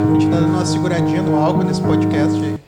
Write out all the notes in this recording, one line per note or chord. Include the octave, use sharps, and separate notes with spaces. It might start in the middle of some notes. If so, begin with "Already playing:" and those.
Already playing: G#2
D#3
D#3
D#3
D#3
D#3
F#3
G#2
G#2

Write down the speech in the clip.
a gente tá dando uma seguradinha no álcool nesse podcast aí.